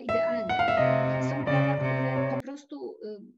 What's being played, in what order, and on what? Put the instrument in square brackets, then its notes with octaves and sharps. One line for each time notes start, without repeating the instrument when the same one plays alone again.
[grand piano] E5
F#5
F5
E5
[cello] C3 [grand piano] D#5
[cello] C#3 [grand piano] D5
[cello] C3
[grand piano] C#5